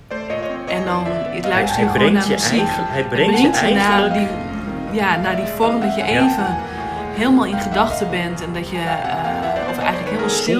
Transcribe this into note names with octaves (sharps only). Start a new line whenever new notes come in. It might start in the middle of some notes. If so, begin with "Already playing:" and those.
A3 C5 D5
A#2 C#5 D#5
C#5 D#5
C4
E2 C#5 D#5
E3 C5 D5
D3 D5 E5
B3
G2 D#5 F5
F#5 G#5
F#3
G5 A5
A2 F#5 G#5
A#3
F2
D#3
F2 G5 A5
G3
C#3
A3
A5
D3 F#5 G#5
A#3 F5 G5
E3
G#5
B3 F5 G5
G#2 D#5 F5
A3
F2
D#3
G2
A3
F5
C3 D5 E5
G#3
E3 D#5 F5
C4 E5 F#5
D3 F#5 G#5
A#3 G5 A5
E3 F#5 G#5
A#3
A2
G#3
A#2
A#3
G#2 F5 G5
A#3 E5 F#5
F#2 D#5 F5
E3
E2
G3
F#2
G#5
F#3 F5 G5
C3 F#5 G#5
A#3 F5 G5
E3 E5 F#5
C5 D5
B3
C5 D5
E2 C#5 D#5
C5 D5
D#3
B4 C#5
B2 G#4 A#4
A4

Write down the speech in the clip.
En dan Hij, luister hij je gewoon brengt, naar muziek. eigen, hij brengt je naar eigenlijk... die, ja, naar die vorm dat je Ja. Helemaal in gedachten bent. En dat je, eh, of eigenlijk helemaal stil